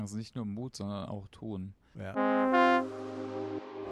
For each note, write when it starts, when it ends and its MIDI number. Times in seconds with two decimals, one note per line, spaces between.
2.16 2.44 56
2.16 2.84 60
2.53 2.77 65